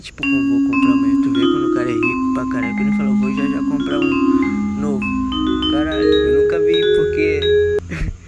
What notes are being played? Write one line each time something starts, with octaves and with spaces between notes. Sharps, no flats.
C#4
C4
C#4
F4
D#4
C4
G#3
G#3
G#3
C4
C#4
F4
D#4
C#4
C4
G#3
C4
D#4
F#4
D#4
G#4
A#4
G#4
G#4
F#4
G#4